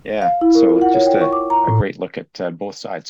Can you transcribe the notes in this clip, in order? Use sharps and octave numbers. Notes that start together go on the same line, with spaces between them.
F5
E4
A#4
F4
F#5
C#5
G5
C#6
D6
A#5
A2